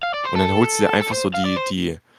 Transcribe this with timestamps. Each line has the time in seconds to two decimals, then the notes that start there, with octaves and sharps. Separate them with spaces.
0.03 F5
0.14 D5
0.25 C5
0.36 A4
1.02 A4
1.13 C5
1.34 F5
1.45 D5
1.57 C5